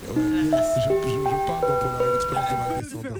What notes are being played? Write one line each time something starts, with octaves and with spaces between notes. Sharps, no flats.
D#4
E5
G4
G5
B4
B4
G5